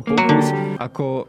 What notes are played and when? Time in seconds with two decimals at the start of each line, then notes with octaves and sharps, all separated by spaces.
0.07 A#3
0.17 F#3
0.23 A#3
0.29 D3
0.39 G4
0.53 G3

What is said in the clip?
pokus, ako